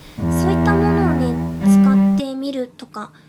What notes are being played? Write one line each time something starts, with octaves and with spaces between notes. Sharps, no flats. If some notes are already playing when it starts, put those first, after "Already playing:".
E2
G3